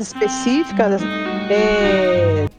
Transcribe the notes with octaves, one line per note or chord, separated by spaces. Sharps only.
C4
G3
A3 D#4
G3 F#4
F#4
F#3 D#4
G2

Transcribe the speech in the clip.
específica é,